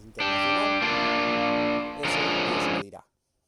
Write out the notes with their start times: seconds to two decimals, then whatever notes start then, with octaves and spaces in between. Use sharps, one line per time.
0.20 D4 G4
0.82 A#3 D4 F4
2.05 D3 F3 G#3 C#4 D4 A#4